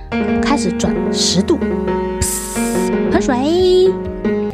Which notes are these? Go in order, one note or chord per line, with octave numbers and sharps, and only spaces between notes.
A#3
G#3
A#3
G#3
F#3
G#3
G#3
F#3
F#3
A#3
F#3
G#3
F#3
G#3
F#3
G#3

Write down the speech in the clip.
开始转十度，喷水。